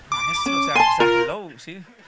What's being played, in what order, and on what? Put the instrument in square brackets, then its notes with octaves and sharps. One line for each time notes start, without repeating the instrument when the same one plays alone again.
[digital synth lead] D6
[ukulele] C#4
[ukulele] G#5 A5 [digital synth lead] C6
[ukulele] F4 [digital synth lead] A#4